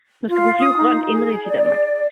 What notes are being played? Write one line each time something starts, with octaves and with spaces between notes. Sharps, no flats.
F4
D#6
D#4
G#4
D5